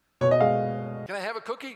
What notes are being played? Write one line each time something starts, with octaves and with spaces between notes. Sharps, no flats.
B2 C#5
D#5
G#3 F5